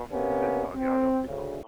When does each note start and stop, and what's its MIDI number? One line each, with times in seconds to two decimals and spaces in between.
0.12 0.66 48
0.12 0.66 58
0.12 0.66 59
0.12 0.66 61
0.75 1.21 60
1.27 1.59 38
1.27 1.59 49